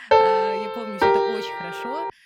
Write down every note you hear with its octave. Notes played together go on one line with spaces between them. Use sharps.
A4 C5
G4 A#4